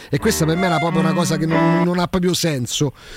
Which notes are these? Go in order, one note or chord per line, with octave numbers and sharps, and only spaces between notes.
D#2
F5
F#3
E3 D4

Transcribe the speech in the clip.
e questa per me è proprio una cosa che non, non ha proprio senso.